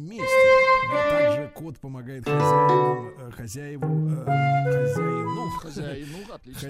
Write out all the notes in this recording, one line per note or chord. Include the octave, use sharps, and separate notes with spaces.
C5
D4
D3
B4
F#4
D#3
C#3 F5
B4
E3 G#4
B5